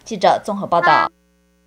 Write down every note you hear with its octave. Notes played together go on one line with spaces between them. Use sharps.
F4
E4